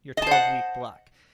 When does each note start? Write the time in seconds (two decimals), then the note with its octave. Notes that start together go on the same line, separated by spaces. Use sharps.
0.17 D#5
0.22 A5
0.27 C5
0.31 F#5